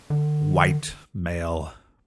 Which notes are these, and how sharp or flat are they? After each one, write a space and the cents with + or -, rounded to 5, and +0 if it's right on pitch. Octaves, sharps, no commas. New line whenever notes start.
D3 +35